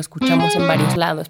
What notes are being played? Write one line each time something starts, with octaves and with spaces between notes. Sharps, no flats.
C4
G#4
C#4
C2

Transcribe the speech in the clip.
escuchamos en varios lados,